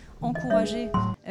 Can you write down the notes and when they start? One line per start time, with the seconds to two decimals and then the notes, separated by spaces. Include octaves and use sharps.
0.21 D3 E3
0.35 D#5
0.50 G3 D4 B4 C#5 E5
0.63 G#4
0.94 A2 F#3 C6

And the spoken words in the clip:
encourager